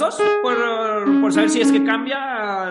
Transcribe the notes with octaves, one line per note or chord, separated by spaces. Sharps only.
G#4
G#4
C#4
D#4
C#4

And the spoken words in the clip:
dos, por, por, saber si es que cambia